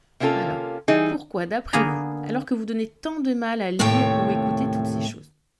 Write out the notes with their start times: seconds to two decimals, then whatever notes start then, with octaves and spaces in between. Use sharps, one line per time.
0.20 C3 A#3 C#4 F4 A4
0.88 E3 G3 D#4 G#4
1.73 D3 A#3 B3 G#4 A#5
3.79 D#2 A2 C3 A3 C#5 G5